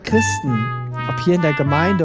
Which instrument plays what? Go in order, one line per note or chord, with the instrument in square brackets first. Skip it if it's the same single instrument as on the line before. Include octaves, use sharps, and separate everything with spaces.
[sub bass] G2 [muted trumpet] A5
[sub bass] B2 [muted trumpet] G#4
[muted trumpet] D#4
D4
[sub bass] F#2 [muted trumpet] E4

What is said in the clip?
Christen, ob hier in der Gemeinde